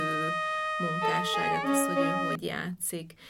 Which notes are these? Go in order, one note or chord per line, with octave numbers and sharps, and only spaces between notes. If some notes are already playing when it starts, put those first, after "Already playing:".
Already playing: D#5
A4
G#4
C#5
C#4 D#5
C#4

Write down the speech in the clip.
ő munkásságát, az, hogy ő hogy játszik,